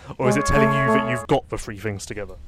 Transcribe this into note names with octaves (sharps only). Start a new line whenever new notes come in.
G#3 F4 G#4 C#5
A3
A3